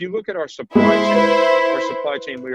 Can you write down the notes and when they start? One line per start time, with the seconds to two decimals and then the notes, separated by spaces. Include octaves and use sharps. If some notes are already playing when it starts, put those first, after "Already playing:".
0.75 G#3 E4 C5
1.15 B4